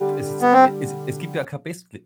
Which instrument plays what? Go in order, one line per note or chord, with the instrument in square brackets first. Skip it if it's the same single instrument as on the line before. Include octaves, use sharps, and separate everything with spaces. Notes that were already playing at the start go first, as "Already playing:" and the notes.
Already playing: [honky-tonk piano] D3 G3
[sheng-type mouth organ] B3
C4